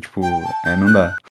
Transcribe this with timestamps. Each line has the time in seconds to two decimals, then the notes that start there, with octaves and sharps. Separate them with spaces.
0.22 G5
0.44 A5
0.65 G6
0.87 F#6